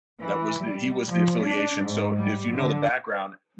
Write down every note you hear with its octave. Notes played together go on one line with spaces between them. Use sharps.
E3
G3
F3
D4
G#2
G3
D3